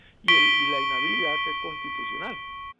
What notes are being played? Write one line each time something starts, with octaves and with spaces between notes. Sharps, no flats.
C#6 B6 D7 G7